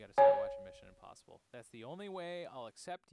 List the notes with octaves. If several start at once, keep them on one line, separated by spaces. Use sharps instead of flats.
C#5 G#5